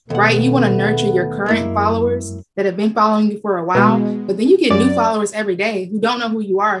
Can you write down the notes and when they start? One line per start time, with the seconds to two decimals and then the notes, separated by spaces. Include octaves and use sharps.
0.10 D#2 B2 A3 B3 A4 F#5
1.46 F#2 G#3 A#3 E4
3.75 B2 G#3
4.70 F#2 D5 A6